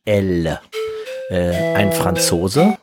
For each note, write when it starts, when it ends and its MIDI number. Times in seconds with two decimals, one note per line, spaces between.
0.73 1.02 69
1.05 1.38 72
1.52 2.30 52
1.52 1.95 76
2.16 2.43 72
2.57 2.72 55
2.57 2.72 78